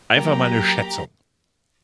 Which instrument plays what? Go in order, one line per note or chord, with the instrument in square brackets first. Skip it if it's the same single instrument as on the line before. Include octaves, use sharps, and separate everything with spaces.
[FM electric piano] F#3 A#3 [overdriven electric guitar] G4 [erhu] A#5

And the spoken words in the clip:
Einfach mal eine Schätzung.